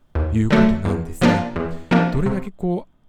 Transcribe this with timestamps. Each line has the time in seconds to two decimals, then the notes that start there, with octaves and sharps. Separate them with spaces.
0.15 D#2
0.50 D3 F#3 A3
0.85 E2
1.21 C3 F3 A#3 D4
1.56 E2
1.91 C3 F3 A#3 D4
2.26 C3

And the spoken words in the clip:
いうことなんですね。どれだけこう、